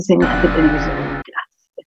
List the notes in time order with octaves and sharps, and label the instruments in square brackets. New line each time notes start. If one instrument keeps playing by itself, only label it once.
[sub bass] F1 [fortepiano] B1 F#6 [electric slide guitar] C#3 D4 F4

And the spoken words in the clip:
segnate da divisioni di classe